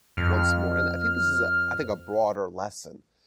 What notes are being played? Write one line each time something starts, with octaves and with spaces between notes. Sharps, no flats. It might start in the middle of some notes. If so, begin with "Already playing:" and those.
F2 F6